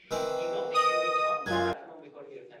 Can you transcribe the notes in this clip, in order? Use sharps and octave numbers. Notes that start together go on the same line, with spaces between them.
D#3 E3 C4
D#5 D#6
F#2 F#3 F4 G#6